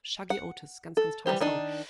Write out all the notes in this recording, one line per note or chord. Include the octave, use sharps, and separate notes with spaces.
F#5
A4
E3 G3 A#3 G4 C5
D#3 D4 D#4